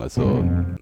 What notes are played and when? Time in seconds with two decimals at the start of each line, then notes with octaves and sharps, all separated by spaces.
0.17 B2
0.25 G2
0.32 B2
0.40 F2